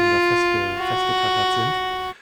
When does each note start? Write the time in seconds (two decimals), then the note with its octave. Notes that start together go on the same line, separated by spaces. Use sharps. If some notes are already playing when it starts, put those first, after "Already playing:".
Already playing: F4
0.80 F#4